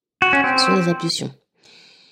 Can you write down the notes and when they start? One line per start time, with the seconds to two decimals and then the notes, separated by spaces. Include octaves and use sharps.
0.22 F#4
0.33 C#4
0.44 C4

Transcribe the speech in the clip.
Ce sont les ablutions.